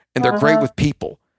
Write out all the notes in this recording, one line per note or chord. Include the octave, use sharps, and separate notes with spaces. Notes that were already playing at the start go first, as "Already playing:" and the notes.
B3
G#3
A3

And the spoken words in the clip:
and they're great with people